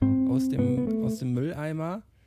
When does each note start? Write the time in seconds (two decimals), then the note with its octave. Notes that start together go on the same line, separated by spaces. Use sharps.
0.02 G#2 C4
0.58 G#2 B3
0.77 B3
0.87 A3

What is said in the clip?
aus dem, aus dem Mülleimer